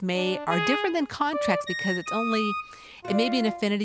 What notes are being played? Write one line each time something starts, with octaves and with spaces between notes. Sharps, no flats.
D4
G#4
D5
A#6
D#6
F4 F#4 D5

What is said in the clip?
may are different than contracts because it's only it may be an affinity